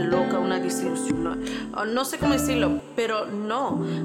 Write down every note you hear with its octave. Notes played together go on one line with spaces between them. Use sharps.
A3 C4
D#2 D4 D5 E5